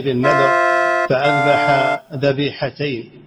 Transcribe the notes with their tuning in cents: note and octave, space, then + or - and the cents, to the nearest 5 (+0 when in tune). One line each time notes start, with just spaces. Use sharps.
F4 +0 C5 +0 E5 -20
D3 +0 D4 +0 F5 +0